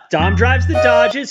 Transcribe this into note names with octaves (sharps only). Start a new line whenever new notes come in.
F2 A6
D#5 F#5